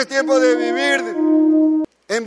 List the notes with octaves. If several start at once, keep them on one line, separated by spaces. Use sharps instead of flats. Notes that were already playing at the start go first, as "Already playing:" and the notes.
D#4
F4
D#4
D#4